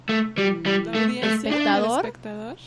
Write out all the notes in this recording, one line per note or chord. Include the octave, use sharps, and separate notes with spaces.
A3
G3
G3
A3
A3
D4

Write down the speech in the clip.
el La audiencia, espectador el espectador.